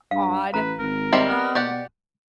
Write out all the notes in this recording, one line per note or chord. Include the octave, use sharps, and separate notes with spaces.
G2 F5
A1 B4 A#5
G#1 A#4
G3 C4 D#5 E5
B2 G4 D5 F#5